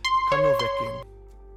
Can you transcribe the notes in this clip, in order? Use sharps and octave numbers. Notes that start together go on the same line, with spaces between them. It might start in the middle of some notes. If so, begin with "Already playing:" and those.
C6
C#5
C6